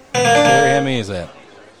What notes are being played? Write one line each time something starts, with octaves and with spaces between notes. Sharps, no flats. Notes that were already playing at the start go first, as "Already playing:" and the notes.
B3
A#3
D4
A#3